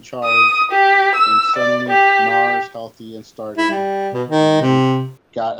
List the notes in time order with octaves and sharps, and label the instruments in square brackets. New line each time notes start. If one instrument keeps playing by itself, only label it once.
[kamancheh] D#6
G4
E6
D5
G4
G4
[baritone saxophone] E4
G3
B2
D#3
C3